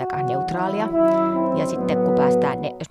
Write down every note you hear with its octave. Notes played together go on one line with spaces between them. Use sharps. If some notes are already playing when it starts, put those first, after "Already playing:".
Already playing: F#4
E2 D#3 F#3
E4
F#2 D#3 F#3 E4
C4
A2 F#3 B3